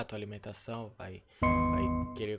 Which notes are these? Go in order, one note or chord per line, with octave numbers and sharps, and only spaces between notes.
G#1 E2 B3 D#5 C6 C#7